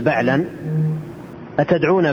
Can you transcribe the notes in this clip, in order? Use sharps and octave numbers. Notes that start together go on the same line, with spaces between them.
F3
D#3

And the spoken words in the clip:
بعلا؟ أتدعون